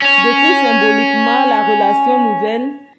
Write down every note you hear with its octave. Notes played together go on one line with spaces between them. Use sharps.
C#4 C#5